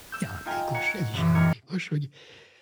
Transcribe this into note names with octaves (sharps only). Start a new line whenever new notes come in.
E6 G6
D#4 F4 F5 G5 G#5 A#5
C#5 F#5 A#5 C#7
A#1 F#2 A#2 E3
E2 G3 D#4 A#4 G#6 C#7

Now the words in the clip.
játékos, ez is játékos, hogy